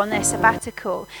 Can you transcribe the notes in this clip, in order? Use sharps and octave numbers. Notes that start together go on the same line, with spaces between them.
G1 F4
F3